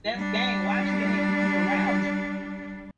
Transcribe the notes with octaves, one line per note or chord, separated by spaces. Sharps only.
G3 D4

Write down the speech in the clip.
that's gang. Watch who the heck you keep around you.